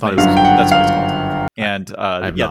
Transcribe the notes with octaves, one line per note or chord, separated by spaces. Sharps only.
G1 F#2 D3 F#3 F5
G5
F#5
F5